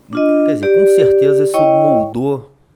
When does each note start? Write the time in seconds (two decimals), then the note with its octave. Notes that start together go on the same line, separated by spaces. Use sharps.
0.13 D4 F4 D#5
0.63 G4 D5
1.54 E4 C#5 D#5 G5 C#6